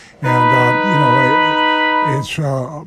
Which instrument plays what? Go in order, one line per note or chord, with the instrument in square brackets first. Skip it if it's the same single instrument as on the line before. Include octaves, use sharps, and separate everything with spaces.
[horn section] D#4 B4 B5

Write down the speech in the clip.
And uh, you know, it's uh,